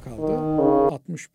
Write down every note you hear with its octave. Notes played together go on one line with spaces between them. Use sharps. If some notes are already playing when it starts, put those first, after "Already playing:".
D#3
C#3